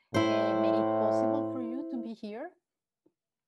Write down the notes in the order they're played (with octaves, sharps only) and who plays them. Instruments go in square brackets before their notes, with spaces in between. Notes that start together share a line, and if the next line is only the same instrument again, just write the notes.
[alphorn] A2 [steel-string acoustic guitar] E4 C5